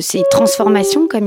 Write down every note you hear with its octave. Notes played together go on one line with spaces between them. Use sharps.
C#5
G4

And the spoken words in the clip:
ces transformations, comme